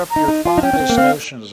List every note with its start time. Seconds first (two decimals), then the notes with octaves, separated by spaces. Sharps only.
0.11 A#5
0.16 D#4
0.28 D#4
0.45 F4
0.58 D#4
0.62 C#4 G5
0.73 C#4
0.80 C4
0.90 A#3
0.97 C4 F5